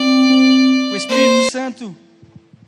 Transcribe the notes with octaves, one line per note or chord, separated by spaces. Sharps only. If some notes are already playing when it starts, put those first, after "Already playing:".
Already playing: C4 D5
C4
A#3 C5